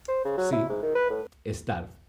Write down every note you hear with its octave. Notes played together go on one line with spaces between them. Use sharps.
C5
C#3
F#3
E4
G#2
D#3
B4
A2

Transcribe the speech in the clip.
sí, estar.